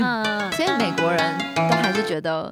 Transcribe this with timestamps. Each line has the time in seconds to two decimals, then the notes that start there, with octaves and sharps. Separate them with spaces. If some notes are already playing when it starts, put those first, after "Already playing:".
0.24 D5
0.40 C#5
0.52 E5
0.67 C#4
0.80 F#3
0.98 B4
1.18 C#4
1.40 F5
1.56 E3
1.72 F4
1.84 G5
1.95 A4